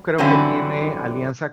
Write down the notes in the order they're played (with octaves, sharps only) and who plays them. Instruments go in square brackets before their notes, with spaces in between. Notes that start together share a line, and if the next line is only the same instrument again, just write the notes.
[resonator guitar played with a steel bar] G2 D3 E3 F#3 C4 C#4